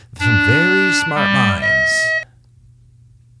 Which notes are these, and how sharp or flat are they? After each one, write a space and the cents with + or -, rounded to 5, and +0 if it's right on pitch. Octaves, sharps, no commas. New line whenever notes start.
D4 -10
G3 +15
D#5 +45